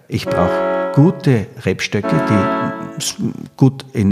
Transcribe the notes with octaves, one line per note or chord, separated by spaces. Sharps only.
F#3 C#4 E4 G#4
F#3 A3 C#4 E4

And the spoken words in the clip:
Ich brauche gute Rebstöcke, die gut in,